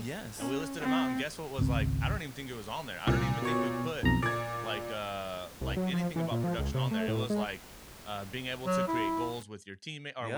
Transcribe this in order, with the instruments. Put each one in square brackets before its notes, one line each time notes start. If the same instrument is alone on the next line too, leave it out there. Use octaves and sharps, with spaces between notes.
[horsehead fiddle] C#4
C4
[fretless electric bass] G#1 C#2 C4
[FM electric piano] C2 [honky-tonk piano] A#2
[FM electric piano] B2 C#5
B1 F2 A#5
[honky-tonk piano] A#2 G#6 [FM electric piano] D5
[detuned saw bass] C2
F#3
F3
E3
A#2
F3
C#2
C3
A3
A2
G#3
[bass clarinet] F#3
E4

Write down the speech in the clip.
Yes. And we listed them out and guess what was like I don't even think it was on there. I don't even think we put like uh like anything about production on there. It was like uh being able to create goals with your teammate or Yep.